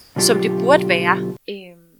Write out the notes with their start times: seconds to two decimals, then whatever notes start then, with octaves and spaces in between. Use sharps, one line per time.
0.16 B2 D3 F#3 F4 G4